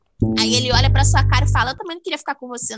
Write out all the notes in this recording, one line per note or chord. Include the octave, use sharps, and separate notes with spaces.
A2
G1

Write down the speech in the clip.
Aí ele olha pra sua cara e fala: Eu também não queria ficar com você,